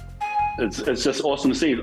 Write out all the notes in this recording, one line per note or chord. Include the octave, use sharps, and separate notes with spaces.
G#5